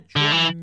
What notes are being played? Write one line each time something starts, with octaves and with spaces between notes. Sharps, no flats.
D3
E3